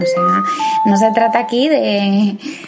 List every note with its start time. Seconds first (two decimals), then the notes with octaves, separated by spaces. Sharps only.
0.01 C5
0.17 D#6
0.59 A5